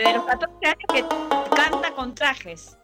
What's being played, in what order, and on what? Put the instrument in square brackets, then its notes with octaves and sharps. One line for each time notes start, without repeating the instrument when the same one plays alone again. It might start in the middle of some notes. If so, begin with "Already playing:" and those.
[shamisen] F4
E4
D#4
C#4
D#4
C#4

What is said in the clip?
Desde los 14 años que canta con trajes.